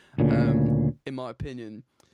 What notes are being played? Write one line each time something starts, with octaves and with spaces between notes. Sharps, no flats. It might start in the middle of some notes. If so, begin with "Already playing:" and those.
D2 A#2 C#3